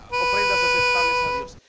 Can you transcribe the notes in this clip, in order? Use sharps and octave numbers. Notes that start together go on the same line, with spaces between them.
B4